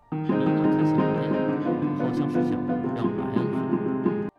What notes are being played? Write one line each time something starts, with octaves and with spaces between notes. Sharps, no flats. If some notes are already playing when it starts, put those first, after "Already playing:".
D#3
G#3 C4 D#4
D#3
G#3 C4 D#4
D#3
G#3 C4 D#4
D#3
G#3 C4 D#4
D3
F3 B3 F4
D3
F3 B3 F4
D3
F3 B3 F4
D3
F3 B3 F4
C3
F3 G#3
C3
F3 G#3
C3
F3 G#3
C3
F3 G#3